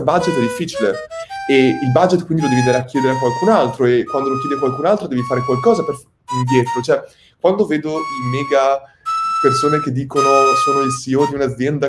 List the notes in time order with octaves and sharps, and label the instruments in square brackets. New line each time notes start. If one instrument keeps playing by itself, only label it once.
[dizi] B4
C#5
D#5
E5
G5
G#5
A#5
D#6
C#6
B5
A#5
A#5
C#6
E6
D#6
A#5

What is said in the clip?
budget è difficile e il budget quindi lo devi andare a chiedere a qualcun altro e quando lo chiedi a qualcun altro devi fare qualcosa per, indietro. Cioè, quando vedo i mega persone che dicono sono il CEO di un'azienda